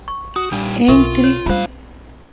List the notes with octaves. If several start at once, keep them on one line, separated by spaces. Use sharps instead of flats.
C#6
F#4 D#6
A#2 G3 D4 G4
B1 E4 F4 A#4 E5 C#6
C#5
A2 G3 D4 F4 C5 F5